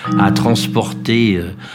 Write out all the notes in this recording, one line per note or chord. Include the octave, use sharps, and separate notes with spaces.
B2 F3 G3 D#4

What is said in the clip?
à transporter euh,